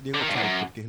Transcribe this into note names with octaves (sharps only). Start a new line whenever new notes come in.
D3
D#3
G2
E2
F#2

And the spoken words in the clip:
Diego Chalper, que es